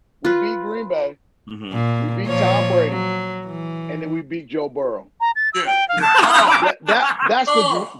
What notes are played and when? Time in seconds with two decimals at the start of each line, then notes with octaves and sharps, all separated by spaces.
0.25 F4 B4
1.73 A#2
2.26 A#2 F3 C#5
2.89 F#3
3.47 E3
5.21 A#5
5.36 A6
5.53 E6
5.66 G5
5.89 F5
6.02 A5
6.30 D#6
6.49 D6